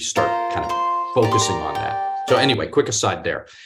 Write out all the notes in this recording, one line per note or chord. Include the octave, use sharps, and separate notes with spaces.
F4 A#4 C5 A#5
C5 C6
G4 D5 A#5
C6
A#4 A#5
G5
G4 A#4 D5 F5
G5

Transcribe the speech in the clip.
you start kind of focusing on that. So anyway, quick aside there.